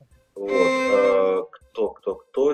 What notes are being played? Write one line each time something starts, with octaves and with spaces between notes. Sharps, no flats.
C4 C5